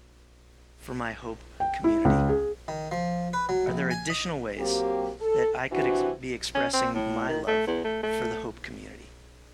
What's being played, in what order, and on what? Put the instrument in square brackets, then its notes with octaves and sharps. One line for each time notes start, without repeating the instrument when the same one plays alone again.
[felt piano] G5
E4
C#2
G#4
[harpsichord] D#3
F3
B4
F#3
A#1
G#5
D#5
[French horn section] F#3 A#3 C4 G4
A4
C3 E3 D4 F#4
[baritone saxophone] C#4
C4
A2
D#3
A3
E2
A3
A3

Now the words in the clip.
for my hope community? Are there additional ways that I could ex- be expressing my love for the hope community?